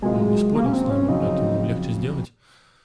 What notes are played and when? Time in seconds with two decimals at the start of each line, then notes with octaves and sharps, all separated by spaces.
0.02 C3 F#3 G#3 A#3 F4
0.55 A#3
0.66 C#4
0.73 C4
0.91 C#4
1.08 F2 C#3 F#3 C4 D#4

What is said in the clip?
не спорил с нами, поэтому легче сделать